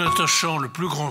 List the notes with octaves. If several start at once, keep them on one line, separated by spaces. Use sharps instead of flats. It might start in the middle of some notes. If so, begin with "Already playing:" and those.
C#6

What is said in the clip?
attachant le plus grand